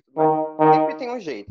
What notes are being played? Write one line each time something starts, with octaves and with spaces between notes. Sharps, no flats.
D#3
D#3